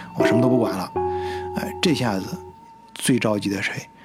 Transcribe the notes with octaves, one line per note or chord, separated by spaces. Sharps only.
D#4 E4 F#4 G4 E5
F2 F#4 G#5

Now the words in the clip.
我什么都不管了。哎，这下子最着急的谁？